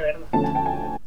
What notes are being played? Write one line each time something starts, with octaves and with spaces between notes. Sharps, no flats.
D2 D3 F3 A3 C#4 A5
G#5
G5
G#5